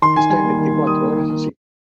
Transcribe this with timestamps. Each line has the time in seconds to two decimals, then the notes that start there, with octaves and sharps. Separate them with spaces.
0.02 D#3 C6
0.16 D#3 G#5
0.30 G3 G#5
0.44 A#3
0.58 D#3
0.73 D#3
0.87 G3 D#6
1.01 A#3
1.16 D#3
1.30 D#3